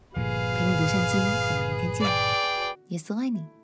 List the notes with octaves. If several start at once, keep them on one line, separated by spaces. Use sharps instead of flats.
G1 A#2 F3 G#4 B4 F5
D5 G5